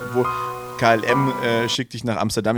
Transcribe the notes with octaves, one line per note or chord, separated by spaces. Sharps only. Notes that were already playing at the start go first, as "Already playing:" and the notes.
Already playing: B2 B3 F6
C6 D#6
C3 G3 B3 B5 D6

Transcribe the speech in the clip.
Obwohl KLM äh, schickt dich nach Amsterdam.